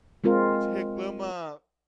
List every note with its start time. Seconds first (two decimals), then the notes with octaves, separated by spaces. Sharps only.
0.24 G#3 C4 F4 A#4